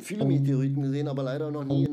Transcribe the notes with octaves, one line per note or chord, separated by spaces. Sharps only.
C#3
C#3